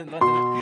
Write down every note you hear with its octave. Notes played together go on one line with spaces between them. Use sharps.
B2 C6